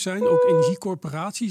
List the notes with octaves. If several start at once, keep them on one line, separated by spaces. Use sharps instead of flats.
B4